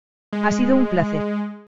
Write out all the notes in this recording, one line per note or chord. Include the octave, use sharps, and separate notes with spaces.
G#3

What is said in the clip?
Ha sido un placer.